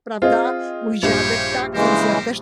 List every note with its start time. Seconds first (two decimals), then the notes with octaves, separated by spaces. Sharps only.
0.22 C4 F4 G#4 D#5
1.03 A#1 G2 G4 C5 C#5
1.74 C#3 E3 G#3 G4 A#4 C5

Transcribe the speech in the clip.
prawda, mój dziadek tak, więc ja też